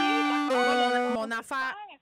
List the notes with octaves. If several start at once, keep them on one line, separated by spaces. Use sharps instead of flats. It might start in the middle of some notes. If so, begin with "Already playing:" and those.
Already playing: D4 G5
C4
B3 F#5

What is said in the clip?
OK, d'accord. Moi, ben, mon, affaire, faire.